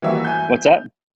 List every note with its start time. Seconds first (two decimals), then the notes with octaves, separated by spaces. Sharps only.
0.02 E3 G3 A#3 F#4 E5
0.25 G#5 G6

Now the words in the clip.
What's that?